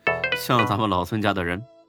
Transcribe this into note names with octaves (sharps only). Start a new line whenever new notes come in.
E2 B2 A4
C5
B4
B2 B4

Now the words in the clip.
像咱们老孙家的人。